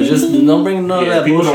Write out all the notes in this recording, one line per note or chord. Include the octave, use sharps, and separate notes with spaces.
C#4
C4
E4
D4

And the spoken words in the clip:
but just don't bring none Yeah, of that people bullshit.